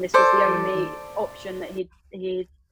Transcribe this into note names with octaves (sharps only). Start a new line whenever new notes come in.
A4 C5 D5